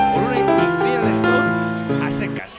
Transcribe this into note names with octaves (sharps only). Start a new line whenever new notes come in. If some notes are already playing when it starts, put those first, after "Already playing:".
Already playing: C#2 C#3 G5 A5
C#3
G4
E4
E3 F4
G4
A2
F4
E3
C#3